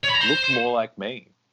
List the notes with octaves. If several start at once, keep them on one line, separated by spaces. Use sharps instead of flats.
C#5
B5
A#5
C5